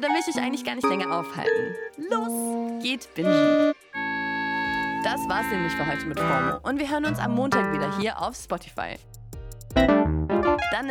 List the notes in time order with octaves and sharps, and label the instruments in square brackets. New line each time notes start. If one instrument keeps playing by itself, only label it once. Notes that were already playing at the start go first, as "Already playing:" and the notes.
[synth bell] F#5 G#5 A#5 C#7
B3
C#4 G#4 A#5 D#6 D7
A4 A#4 G#6 A6
[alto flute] A#3
[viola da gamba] D4 [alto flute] D#5
[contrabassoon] A1 [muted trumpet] C#5 [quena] A5
[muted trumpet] C4
[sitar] E3 G3 [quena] D#6
[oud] B2 G#3 E5
[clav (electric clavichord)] G3 [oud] A4
[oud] G#3
[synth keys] A#1 E3 C4 E5 B5 A#6
G3 A3 D4
D#2
G3 G#3 F4
D4 F4 D5
F5 G#5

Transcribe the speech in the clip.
dann will ich euch eigentlich gar nicht länger aufhalten. Los, geht bingen. Das war's nämlich für heute mit FOMO und wir hören uns am Montag wieder hier auf Spotify. Dann